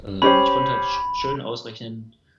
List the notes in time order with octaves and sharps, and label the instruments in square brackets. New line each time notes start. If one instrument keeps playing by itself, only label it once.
[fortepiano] C#4 G4 C5 [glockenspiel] B5